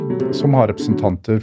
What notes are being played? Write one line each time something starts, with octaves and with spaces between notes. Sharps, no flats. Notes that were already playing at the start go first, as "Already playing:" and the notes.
Already playing: G3 A3
F#3
C3
D3
A3
D3
F#3